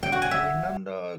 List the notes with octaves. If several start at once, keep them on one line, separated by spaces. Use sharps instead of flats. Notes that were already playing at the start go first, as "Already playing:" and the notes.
G5
F#4
G#5
E5